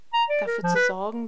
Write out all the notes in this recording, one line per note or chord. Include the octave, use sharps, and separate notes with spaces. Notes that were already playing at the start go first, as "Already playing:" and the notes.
A#5
D5
A#4
F3
B4